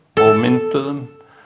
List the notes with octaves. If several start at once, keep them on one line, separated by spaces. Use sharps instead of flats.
A4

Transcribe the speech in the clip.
og mynduðum